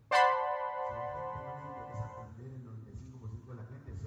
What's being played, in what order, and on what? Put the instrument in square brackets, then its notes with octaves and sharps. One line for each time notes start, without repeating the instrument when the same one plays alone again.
[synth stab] C5 D5 F#5 A5 B5 C6